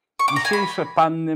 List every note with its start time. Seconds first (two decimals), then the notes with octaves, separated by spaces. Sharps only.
0.19 C#6
0.28 D6
0.36 A#5
0.45 G#5
0.53 B5